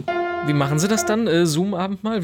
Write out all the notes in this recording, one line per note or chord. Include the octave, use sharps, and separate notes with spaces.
F4
F4